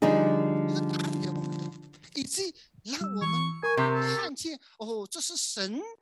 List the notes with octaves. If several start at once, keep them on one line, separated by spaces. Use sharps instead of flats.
D3 F3 G3 D#4 G#4
G3 E6
E3 C#6
A#4 G#5 C#6
C3 G4
A4